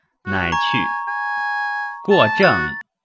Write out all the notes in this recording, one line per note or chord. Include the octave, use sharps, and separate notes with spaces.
F#4
G#5 A#5 C#6
G#5
A5
F#4 A6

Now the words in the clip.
乃去。过郑，